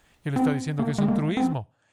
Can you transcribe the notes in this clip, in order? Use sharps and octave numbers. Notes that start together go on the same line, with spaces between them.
C4
A#3
G#3
A#3
C4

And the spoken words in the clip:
y él está diciendo que es un truismo,